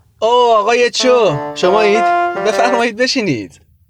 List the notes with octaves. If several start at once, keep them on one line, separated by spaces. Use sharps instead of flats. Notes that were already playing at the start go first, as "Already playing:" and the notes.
A3
D3
F3
F4
G3
G3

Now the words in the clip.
او آقای چو شمایید؟ بفرمایید بشینید.